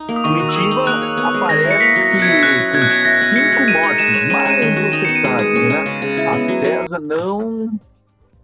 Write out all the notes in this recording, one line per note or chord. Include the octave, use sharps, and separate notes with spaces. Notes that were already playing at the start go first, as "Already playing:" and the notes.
Already playing: D#4
A#3
D#6
D#3 C#6
F#4
E6
G#4 D#6
D#4
A#3 F#6
C#5
B3
G#3
D#3 A#6
E4
C#7
A#3 B6
F#3
A#6
B2
G#6
E4
C#4 F#6
F#3
B2 G#6
F#6
B2 G#6
E4 A#6
B3
G#3 C#7
G#3
A#4 D#7
D#4
G#3 E7
C#5
C#4 D#7
E7
G#3 D#7
D#3 D#7
F#4
D#4 D#7
B3 C#7
D#7
G#3
G#4
C#4
G#3
C#3
C#3
E4
B3
F#3
F#3